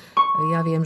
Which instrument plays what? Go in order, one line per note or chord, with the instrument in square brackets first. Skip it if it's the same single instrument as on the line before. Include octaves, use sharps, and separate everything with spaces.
[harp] C#6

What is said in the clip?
Ja viem,